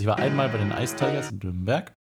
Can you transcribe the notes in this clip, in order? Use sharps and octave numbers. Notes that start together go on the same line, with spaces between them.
A2 D#3 F#3 G#3
D3 D#4 F#4 A#4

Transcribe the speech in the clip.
Ich war einmal bei den Ice Tigers in Nürnberg.